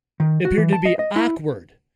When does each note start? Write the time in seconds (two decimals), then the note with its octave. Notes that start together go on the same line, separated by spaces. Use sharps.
0.20 D#3
0.45 F#4
0.58 E3
0.73 A5
0.85 D#5
0.99 D#5
1.16 E4